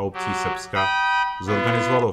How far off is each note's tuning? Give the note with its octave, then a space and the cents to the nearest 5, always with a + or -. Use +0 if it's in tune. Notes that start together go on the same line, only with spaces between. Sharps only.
F#3 +0 G4 -10
G5 -20 B5 -30 D#6 +0
B3 +5 F4 -40